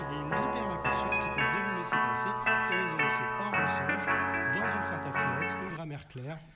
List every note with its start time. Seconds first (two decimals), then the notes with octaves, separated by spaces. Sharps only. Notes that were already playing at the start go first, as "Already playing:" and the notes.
Already playing: C#2 B2 G#3
0.31 C#2 B2 G#3
0.84 C#2 B2 G#3 A5
1.12 G#5
1.38 B2 A3 C#5
1.92 B2 A3
2.46 B2 A3 E5
2.72 C#5
2.99 B2 A3 A4
3.53 F#2 C#3 F#3 A3 F#4
3.89 D4
4.07 F#2 C#3 F#3 A3 E4
4.34 E4
4.60 F#2 C#3 F#3 A3
5.14 F#2 C#3 F#3 A3 F#4
5.42 A4